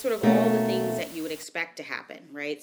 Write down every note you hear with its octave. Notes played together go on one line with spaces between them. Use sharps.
B2 A3 A#3 C#4 D#4